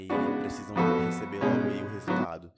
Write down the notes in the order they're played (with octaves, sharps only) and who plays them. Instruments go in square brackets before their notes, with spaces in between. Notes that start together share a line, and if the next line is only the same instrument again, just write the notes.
[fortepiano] C#3 G#3 B3 D4 F#4
F2 F3 B3 F#4 A4
B2 G#3 C#4
D3 F#3 B3 F#4